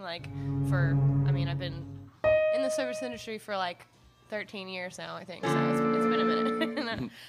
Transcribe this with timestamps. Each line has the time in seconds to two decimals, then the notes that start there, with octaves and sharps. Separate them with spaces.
0.18 G1 C#3
2.24 D#5
5.43 D3 F3 A#3 C#4 A4 C5 D5